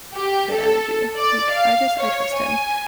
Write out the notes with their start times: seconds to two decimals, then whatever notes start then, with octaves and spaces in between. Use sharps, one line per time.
0.14 G4
0.51 A4
1.16 D5
1.50 F5
2.00 C#5
2.34 G#5